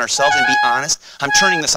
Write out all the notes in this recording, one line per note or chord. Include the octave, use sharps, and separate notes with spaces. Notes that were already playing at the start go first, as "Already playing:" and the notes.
G#5
F#5
G#5
G#5